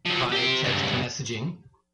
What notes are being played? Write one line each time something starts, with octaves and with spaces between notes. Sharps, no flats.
F3 F#3
G4 C5
C#2 G2